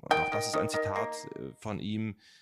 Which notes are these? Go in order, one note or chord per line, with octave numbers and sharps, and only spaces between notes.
D#3 G5
D#3
D#3
D#3
A#3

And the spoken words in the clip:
Und auch das ist ein Zitat äh, von ihm